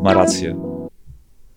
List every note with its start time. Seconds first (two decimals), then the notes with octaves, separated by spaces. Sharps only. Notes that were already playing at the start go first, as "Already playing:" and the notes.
Already playing: F#2 E3 B3
0.09 E4 F#4
0.27 F#2
0.46 E3
0.64 B3